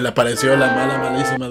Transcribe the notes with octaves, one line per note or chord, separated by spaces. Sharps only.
D#4 A4
A3 C4 A#4 G5
C#4
A#4 E5 F5 G5
A4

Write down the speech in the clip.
le apareció la mala, malísima